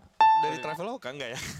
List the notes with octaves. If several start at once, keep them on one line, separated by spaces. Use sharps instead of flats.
A5